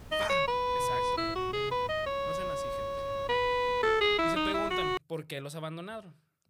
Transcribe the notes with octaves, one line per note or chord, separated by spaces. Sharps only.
D#5
C#5
B4
E4
F#4
G#4
B4
D#5
C#5
B4
A4
G#4
E4
D#4
E4
F#4